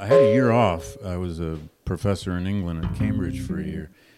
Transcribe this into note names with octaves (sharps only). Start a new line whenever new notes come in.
G#4 C#5 C6
G#1 F2
B1 F#2 C4
G2 F#3